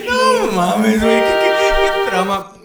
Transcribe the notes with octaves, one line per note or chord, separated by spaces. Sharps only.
A3
G#3
G4 A#4 D#5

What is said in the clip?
No mames, güey, ¿qué, qué, qué trauma.